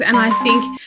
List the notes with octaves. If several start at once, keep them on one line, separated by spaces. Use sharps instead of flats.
G3 B5
C6
C4
C6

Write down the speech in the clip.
And I think